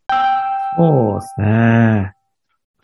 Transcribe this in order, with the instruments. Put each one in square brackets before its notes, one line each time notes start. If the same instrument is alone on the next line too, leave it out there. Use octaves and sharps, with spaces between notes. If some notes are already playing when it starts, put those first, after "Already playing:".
[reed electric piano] G5 E6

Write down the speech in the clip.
そうですね。